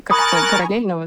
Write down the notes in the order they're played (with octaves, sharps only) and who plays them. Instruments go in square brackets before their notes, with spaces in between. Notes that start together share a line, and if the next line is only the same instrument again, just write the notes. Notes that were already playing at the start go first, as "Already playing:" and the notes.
[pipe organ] A#4 F#6 A6 [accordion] G#5 A#5 C#6 [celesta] B5 D#6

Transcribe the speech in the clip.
как-то параллельно